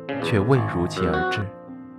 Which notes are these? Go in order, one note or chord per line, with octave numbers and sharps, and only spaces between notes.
C#3
E2
G#1
F#2
F#4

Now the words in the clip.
却未如期而至。